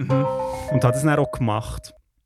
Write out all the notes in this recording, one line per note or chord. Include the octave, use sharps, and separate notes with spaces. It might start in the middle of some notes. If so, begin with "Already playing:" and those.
C4 A5
A#5
A5
G5
D#5
D#5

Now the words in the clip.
Mhm. Und habe das dann auch gemacht.